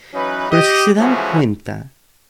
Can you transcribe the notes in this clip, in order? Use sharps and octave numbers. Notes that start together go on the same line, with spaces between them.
E3 F#3 C#4 D#4 B4
G4 D#5
E3 F3 G#3 A3 C#4 F#4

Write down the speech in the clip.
Pero si se dan cuenta,